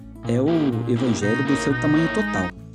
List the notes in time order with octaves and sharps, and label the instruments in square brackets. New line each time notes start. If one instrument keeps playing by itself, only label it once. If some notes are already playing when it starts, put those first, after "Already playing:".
[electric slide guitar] A#2
A#3 E4 G4
A#2
A#3 E4 G4
[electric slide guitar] B2 [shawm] D#4
[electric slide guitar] A#3 E4 A#4 C#5 [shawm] D#4
[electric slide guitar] B2 [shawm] D#4
[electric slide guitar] A#3 E4 A#4 C#5
G#3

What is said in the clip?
É o evangelho do seu tamanho total.